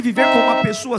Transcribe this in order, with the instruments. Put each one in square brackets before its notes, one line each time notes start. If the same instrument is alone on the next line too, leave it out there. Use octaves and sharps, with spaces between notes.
[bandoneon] C4 D#4 [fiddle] E5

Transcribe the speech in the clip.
viver com uma pessoa